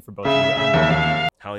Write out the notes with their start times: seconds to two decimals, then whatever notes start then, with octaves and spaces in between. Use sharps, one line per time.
0.25 C#3 E5
0.41 C#3
0.57 C#3 E5
0.74 D#2
0.90 D#2 F5